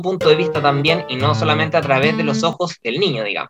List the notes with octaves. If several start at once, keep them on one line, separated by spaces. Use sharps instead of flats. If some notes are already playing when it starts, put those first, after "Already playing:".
D#3 A#4 C5
D3 E4 B4
A4 D5
A2
E3
A3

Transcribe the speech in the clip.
punto de vista también y no solamente a través de los ojos del niño, digamos,